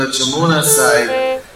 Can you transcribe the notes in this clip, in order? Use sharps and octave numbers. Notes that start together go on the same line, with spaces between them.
A4
C4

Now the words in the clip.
the Jamuna side.